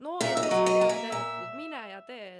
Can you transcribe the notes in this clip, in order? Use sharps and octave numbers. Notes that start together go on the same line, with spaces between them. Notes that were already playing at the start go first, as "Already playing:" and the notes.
A#2 E5
E5
D#5
F#3
D#5
A#3
E5
A#2 E5